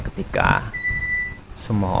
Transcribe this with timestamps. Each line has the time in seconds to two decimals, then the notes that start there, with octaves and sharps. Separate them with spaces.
0.73 B6